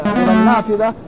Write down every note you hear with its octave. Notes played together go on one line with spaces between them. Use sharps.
G#3
B3
A3